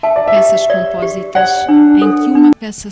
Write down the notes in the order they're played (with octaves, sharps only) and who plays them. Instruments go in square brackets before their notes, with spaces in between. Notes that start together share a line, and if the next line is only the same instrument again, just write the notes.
[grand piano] E5 [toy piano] A5
[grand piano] D5
E5
[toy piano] G4
D5
G4
[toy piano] D5 [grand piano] F#5
[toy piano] D4
A4
D4